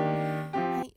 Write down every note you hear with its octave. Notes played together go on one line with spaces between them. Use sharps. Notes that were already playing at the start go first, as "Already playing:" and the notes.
Already playing: D#3 A#3 D4 G4
F3 C4 G4